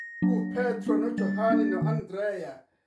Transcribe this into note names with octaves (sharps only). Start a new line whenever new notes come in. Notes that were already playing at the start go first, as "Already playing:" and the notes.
Already playing: A#6
F#3 A#3 D4
G3
A#3 D4
G3 A6
A#3 D4
D#3